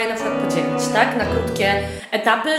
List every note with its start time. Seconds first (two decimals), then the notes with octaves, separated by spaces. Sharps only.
0.19 D#3 B3 C#4 A#4 D5
1.22 E2 A#2 G4 B4 E5
1.61 G5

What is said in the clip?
je na przykład podzielić, tak, na krótkie etapy,